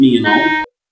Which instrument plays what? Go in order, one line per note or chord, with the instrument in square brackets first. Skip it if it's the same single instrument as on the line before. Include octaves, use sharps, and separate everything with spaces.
[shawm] D#4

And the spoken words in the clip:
me in all of it.